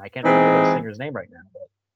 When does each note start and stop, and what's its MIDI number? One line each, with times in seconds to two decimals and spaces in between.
0.24 0.76 52
0.24 0.76 56
0.24 0.76 60
0.24 0.76 63